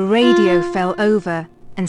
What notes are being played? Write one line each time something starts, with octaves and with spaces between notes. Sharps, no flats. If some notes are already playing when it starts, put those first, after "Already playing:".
F4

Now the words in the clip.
radio fell over and